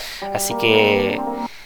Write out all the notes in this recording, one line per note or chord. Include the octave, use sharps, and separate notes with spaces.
G3
A#3
A#3 C4
D4
C4
A#3